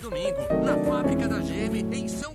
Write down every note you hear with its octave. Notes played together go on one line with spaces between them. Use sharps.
C5
C#5
D5
C3 D#3 F#3 A3 D#4 D#5
D4 D5
D4 D5
F2 C3 E3 G#3 C#4 C#5
A2 F#3 A3